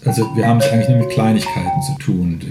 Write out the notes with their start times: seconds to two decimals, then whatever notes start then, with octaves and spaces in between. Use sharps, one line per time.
0.08 C#4
0.22 B5
0.43 F5
0.60 C#5
1.01 F#4
1.46 A#5
1.66 G5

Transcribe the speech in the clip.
also wir haben es eigentlich nur mit Kleinigkeiten zu tun.